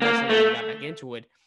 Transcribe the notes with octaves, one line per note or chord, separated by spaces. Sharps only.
A#3
A3